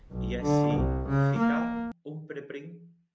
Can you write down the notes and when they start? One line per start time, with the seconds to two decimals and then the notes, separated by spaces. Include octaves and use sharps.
0.11 B1
0.42 D3
0.74 C2
1.09 C#3
1.38 A#3